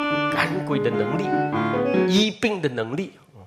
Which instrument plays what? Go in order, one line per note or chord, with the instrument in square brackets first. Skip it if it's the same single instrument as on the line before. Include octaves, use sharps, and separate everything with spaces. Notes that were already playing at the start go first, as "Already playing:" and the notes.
Already playing: [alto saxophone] D4
[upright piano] D3
D3
D3
G#3
[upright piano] G#3 [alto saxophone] F4
[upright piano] D3
[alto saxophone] F#4
[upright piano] D3
[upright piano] A2 [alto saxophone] F4
[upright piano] B3
[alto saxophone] C#4
[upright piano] F#3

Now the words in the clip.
赶鬼的能力，医病的能力，